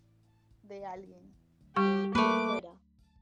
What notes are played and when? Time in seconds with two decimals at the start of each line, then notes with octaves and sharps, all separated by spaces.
1.76 G3 G4 C#6
2.15 A3 A#3 B4 D6